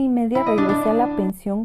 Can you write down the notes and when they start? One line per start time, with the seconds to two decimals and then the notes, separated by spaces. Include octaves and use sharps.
0.35 E4
0.46 D#5
0.58 D4
0.69 D4